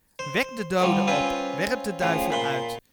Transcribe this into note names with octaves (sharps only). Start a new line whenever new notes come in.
C5
D3 F3 G3
C4 C#4 F4 B4
A2 C#3 F3
A#2 B5 C6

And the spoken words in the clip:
wek de doden op, werp de duivelen uit.